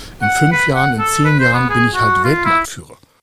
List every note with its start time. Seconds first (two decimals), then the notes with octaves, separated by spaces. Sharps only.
0.22 F#5
0.52 B4
0.74 F#5
1.00 A4
1.25 B4
1.40 C5
1.54 B3
1.70 G#4
1.94 F#4
2.24 F4
2.45 E4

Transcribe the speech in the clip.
in fünf Jahren, in zehn Jahren bin ich halt Weltmarktführer.